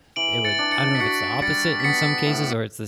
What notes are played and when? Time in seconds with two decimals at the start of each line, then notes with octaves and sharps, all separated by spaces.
0.16 E3 D7 F#7
0.45 A6 C#7
0.59 D4
0.72 A6 C#7
0.95 B6
1.00 F#4 A6 C#7
1.42 G3 A6 C#7
1.80 B6
1.84 B3 A6 C#7
2.26 A2